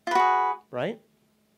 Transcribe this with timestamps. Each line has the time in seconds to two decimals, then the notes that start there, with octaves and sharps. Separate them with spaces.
0.07 F4
0.11 B4
0.15 F#4
0.19 G#4